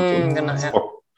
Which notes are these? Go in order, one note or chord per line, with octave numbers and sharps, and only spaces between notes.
C#3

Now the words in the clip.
Mm, genau, als, ja. Bo